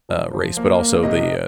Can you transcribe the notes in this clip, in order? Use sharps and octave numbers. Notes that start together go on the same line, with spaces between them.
F3
F3
A#3
A#3
C3 D#5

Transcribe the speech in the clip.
uh, race, but also the uh,